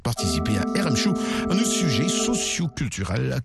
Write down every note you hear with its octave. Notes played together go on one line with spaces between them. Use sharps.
G#3 A3 B3 G4 A4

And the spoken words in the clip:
participer à RM Show, un sujet socio-culturel